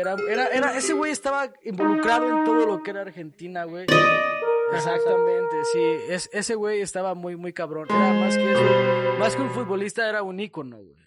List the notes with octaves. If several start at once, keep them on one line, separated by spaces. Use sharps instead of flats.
F6
G#4
B4
C4
E6
G4
D#4
D5 D#5
A#4
G#3 C5
B2 G3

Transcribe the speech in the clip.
Era, era, era, ese güey estaba involucrado en todo lo que era Argentina, güey. Exactamente, sí. Es, ese güey estaba muy, muy cabrón. Era más que eso, más que un futbolista, era un ícono, güey.